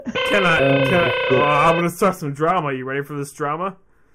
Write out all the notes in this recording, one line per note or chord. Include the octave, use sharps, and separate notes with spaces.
B4 C5